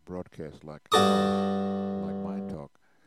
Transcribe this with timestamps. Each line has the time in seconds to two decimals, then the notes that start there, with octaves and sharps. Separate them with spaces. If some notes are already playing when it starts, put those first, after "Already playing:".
0.92 G2 F#4 A4 D6 D#6